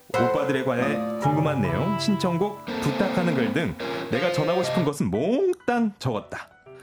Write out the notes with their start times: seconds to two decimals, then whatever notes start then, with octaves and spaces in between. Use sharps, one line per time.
0.14 A4 C5 F#5 B5 E6
0.79 A2 F4 D5 D#6
1.22 G2 C#3 G#5
1.65 E4
2.68 A#3 C4 D4 A4
3.80 C#4 F4 A#4 C#5
4.13 C5 F5
4.62 C3 G4 D#5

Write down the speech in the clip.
오빠들에 관해 궁금한 내용 신청곡 부탁하는 글 등 내가 전하고 싶은 것은 몽땅 적었다